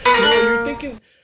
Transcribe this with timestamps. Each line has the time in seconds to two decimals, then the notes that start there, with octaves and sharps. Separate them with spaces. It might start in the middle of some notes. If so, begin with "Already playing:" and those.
0.05 B3
0.14 A#3
0.23 D4
0.31 A#3